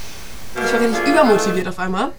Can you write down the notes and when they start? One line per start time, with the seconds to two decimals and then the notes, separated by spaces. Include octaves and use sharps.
0.55 B2 A#3
0.92 A3 A#3 D4 F4 G#4
1.23 A#2 E3 F3 G#3 A3